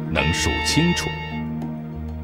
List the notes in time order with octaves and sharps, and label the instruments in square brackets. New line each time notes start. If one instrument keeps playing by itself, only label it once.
[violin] A4 A#5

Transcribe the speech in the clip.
能数清楚。